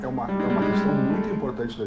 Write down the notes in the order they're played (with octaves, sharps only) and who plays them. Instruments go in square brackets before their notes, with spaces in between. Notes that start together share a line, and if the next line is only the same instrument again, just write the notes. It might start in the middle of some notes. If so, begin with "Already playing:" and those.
Already playing: [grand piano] G#3
G3
G#3
G3
G#3
G3
A3